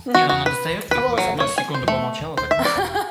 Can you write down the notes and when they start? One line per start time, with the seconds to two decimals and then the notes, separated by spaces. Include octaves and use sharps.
0.14 F#4
0.29 F#4
0.46 B4
0.91 B4
1.18 F#3
1.40 C#5
1.58 G#5
1.74 C5
1.88 A3
2.37 C5
2.51 E5
2.65 D5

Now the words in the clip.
Не, ну она достает, как Волосы бы, ну, секунду помолчала, так.